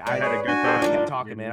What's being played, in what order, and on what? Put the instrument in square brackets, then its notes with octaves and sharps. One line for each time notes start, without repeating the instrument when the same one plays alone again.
[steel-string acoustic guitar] G#2 D5
[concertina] G#4 [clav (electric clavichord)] B4 C#5
[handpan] D4 [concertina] F#4 G#5
[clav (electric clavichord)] G4 A4 C5
[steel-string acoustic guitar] D3 D#3 G3 [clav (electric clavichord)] D4 [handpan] F4 A#4 D5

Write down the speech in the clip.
I, I- had a good thought. I kept talking, man.